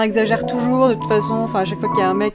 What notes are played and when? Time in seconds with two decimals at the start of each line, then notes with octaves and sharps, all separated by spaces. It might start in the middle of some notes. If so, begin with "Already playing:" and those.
0.09 B3 C#5
0.21 E3 B4
0.32 C#5
0.40 B3 F#5
0.55 D#3 A5
0.70 C#4
0.86 A3
1.00 D#3 B5
1.10 C#6
1.16 C#4 B5
1.31 F#3
1.47 B3
1.62 E3
1.77 B3
1.85 B5
1.92 C#3 C#6
2.08 C#4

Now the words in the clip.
exagèrent toujours, de toute façon, enfin, à chaque fois qu'il y a un mec